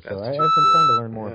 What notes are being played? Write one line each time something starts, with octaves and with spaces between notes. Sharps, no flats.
E6